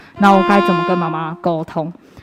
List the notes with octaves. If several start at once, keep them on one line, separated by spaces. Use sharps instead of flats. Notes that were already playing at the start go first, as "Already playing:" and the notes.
F4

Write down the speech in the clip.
然后我该怎么跟妈妈沟通。